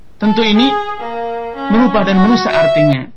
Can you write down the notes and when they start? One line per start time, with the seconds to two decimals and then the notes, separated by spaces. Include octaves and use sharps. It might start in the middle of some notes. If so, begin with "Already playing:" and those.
0.22 A4
0.54 G#4
1.00 A#3
1.56 C#4
2.11 F#4
2.50 E5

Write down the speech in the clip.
Tentu ini merubah dan merusak artinya.